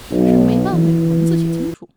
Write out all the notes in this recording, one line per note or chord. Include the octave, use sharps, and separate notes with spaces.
B1
E3